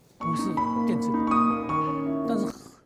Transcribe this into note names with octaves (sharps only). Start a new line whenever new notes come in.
A#2 C#6
D#4
A#2 B5
A#3
A#2
D#4
C#6
A#2 D#6
A#3
D#3 C#6
C#4
E4
A#3